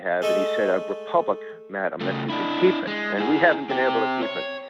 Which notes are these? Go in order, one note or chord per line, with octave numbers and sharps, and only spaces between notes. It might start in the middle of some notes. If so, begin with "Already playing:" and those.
G#3 A3 A4 D#5
C#3 A3
D4 E4
G#3
E4 G#4
C4 G4
C#5